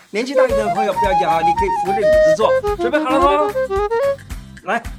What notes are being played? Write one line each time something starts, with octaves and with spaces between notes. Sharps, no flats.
C5
C#5
F5
G5
A#5
G#5
G#5
G#5
A#5
A#5
G#5
G5
D#5
C#5
C5
G#4
F4
D#4
D#4
F4
G4
G#4
C5
G4
G#4
A#4
C#5